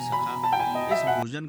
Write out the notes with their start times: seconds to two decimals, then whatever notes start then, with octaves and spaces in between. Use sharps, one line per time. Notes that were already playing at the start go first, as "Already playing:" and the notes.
Already playing: B2 G#5 A#5
0.12 B5
0.43 A5
0.53 G5
0.59 G#5
0.75 D#5
0.91 E5
1.07 F#5